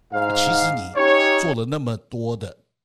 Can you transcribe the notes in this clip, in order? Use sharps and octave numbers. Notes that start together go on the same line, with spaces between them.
G#2 F5
C#4 D#4 G4 C#5